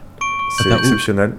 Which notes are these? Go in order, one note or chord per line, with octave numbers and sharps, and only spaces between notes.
C#6 D7
C#6
G6 F#7
G6